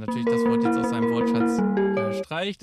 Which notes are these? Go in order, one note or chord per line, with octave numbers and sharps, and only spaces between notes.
A#3
A#4
A#3
E4
A#3
A#4
A#3
E4
G3
G4
C#5